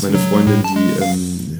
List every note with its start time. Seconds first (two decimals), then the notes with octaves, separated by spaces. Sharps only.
0.15 F#3
0.47 A2
0.64 A5
0.76 G#3
1.01 F5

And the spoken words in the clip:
so. Meine Freundin, die, ähm,